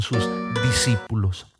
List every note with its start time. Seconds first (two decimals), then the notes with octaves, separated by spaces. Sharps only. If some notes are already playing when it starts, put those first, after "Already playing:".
0.13 F#3 A#3 D5
0.56 B4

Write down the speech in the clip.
sus discípulos.